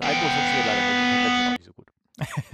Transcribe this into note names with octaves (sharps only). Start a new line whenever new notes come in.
B3 G5